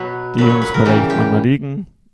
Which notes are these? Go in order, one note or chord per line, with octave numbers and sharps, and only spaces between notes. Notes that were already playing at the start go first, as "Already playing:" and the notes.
Already playing: B2 F#3 B4 C#5
A#2 F#3 B4
C#5
B4
A#4
C#3 E3 G3 G4
G4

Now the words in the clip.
die uns vielleicht manchmal liegen,